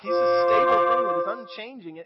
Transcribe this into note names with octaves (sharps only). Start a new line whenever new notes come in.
F4 C5 D6